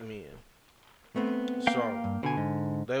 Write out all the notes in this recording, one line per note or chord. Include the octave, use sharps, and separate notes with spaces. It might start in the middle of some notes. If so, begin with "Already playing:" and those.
A3 B3 C4
A#3 F5 G5
G2
B2 D3 G#5
G#2